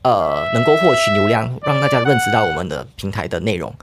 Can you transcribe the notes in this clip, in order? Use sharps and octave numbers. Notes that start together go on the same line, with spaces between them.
E5
D5
F#5